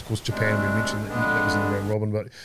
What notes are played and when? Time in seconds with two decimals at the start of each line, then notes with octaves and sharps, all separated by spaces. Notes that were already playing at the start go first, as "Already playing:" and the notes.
0.29 D2 C3 G#3 D4
1.06 F2 D3 G#3 B3 D4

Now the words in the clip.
Of course, Japan we mentioned that that was in the round robin, but